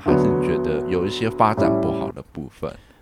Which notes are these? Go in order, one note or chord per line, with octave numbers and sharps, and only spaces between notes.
D2 D3 F#3 B3
A2 G3 C#4 E4